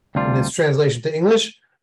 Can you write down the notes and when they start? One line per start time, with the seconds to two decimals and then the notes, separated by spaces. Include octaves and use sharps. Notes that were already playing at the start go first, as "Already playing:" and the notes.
0.15 D2 C3 G3 D4 F4